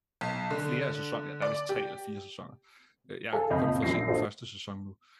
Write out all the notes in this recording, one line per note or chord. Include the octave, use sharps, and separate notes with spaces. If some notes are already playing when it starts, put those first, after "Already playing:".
B1
D3
D5
G4
G#4 A4 F5 G#5
F#1 F2 D#5 F5 B5 G6
A#2
F#2 F3 A#6 C7
A#1
D4 F4 F#4 A4 C5 D#5